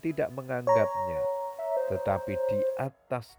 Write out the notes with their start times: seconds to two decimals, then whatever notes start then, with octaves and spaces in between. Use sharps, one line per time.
0.67 C#5 A#5
1.59 E5
1.77 C5